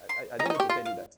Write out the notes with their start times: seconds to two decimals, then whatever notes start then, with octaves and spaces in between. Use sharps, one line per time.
0.09 C6
0.39 D#4 A#5
0.46 C#4
0.50 D#4
0.55 C#6
0.60 G4
0.69 F4 C6
0.85 F5